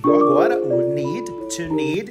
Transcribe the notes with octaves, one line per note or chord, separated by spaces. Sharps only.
D4 F4 A#4 D5 C#6
D6
F4 G#4 C5
F4 A4 D5
F4 A4 D5 B5
E4 A4 C#5
D#4 G4 A#4 A#5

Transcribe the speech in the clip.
viu agora, o need, to need,